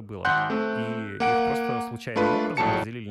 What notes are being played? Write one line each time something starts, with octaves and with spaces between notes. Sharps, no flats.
G#1 F#5 C6 F#6 G6
A3 C4
A#3 F#5 D7
A3 D4 F4 B4
A#1 A2 F#3 A5 C#7